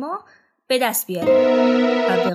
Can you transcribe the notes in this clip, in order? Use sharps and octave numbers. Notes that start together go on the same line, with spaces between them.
B3 D#4 A#4 C5 E5